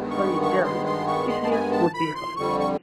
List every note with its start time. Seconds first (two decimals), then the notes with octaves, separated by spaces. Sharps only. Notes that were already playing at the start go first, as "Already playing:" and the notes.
Already playing: G2 D#3 G#3 B3
0.11 C#6
0.42 C#6
0.64 C6
0.86 C6
1.07 C#6
1.29 C6
1.45 A5
1.51 G#5
1.72 A5
1.94 B5
2.15 C6
2.36 F2 D3 G3 C#6
2.60 C#6